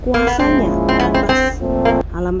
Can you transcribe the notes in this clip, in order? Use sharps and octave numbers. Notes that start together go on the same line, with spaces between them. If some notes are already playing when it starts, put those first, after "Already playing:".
A#3
B3
A#2 F3 G#3 C4 C#4 E4
C4
B3
C4
C4
A#2 F3 A3 C4
A#3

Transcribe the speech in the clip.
kuasanya atas alam